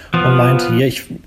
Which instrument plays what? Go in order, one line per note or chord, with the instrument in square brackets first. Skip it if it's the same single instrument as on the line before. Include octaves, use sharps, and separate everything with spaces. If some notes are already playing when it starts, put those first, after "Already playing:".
[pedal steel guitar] F3 B3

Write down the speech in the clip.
und meinte, hier, ich